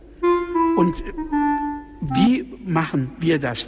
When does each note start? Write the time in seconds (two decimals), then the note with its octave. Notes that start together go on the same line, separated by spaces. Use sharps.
0.23 F4
0.55 E4
1.17 D#4
1.32 D4
2.10 C4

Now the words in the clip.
Und wie machen wir das?